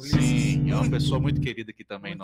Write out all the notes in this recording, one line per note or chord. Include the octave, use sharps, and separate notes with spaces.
F1 D2 D3 B3